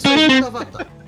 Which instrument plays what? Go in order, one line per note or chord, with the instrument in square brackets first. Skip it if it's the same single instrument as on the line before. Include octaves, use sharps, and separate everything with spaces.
[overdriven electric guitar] C#4
D#4
C4